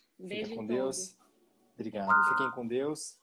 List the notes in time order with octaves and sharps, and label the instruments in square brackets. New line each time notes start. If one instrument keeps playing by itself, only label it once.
[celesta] A#5 C6 D#6 F6 F#6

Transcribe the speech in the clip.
Beijo Fica com Deus. Obrigado. Com Fiquem Deus. com Deus.